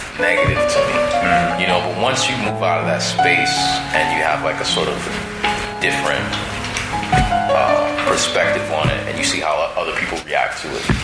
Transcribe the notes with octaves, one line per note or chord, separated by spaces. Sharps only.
D4 B4
C#5
B3 D5
C#5
B3 D5
F5
F3 F5
G#5
A2 G#5
D4
A2
F3
C#3 F#5
C#3 G#5
C#3 A5
C#3
F3
G#3
G#3 G#5
C#3
G#2
B3
G#2 G#5
F#5
G#2 F5
C#5
D4 D5
B3 C#5
G#2 D5
G#2
C#4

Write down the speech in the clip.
negative to me. You know, but once you move out of that space and you have like a sort of different uh, perspective on it, and you see how other people react to it.